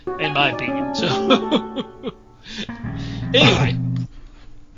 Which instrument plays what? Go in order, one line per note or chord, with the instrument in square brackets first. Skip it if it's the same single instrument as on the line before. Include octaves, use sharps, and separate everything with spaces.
[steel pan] F#4
G#5
D#4
D5
C#4
D4
A3
G4
F#4
A4
[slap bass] A#3
A#1 D#3 G3 C#4
B2 F3 C4